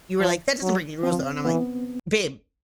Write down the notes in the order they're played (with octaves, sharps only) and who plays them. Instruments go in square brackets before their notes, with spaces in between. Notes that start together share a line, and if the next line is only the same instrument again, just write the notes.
[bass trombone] F3
F#3
[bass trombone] F3 [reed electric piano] C4
[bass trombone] E3 [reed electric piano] B3